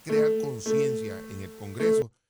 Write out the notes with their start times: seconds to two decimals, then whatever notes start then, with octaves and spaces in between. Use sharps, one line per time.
0.09 A3
0.66 A3
1.80 A3